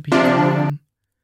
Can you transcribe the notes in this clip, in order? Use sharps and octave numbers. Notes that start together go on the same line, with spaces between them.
C3 F3 D4